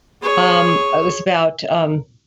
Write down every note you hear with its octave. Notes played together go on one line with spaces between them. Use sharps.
G#4 C#5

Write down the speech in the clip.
um, it was about um,